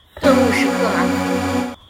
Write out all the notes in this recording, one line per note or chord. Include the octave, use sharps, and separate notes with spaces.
F#2 B3 C#4 D7